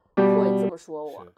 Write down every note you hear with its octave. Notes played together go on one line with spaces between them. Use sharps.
B2 G3 G4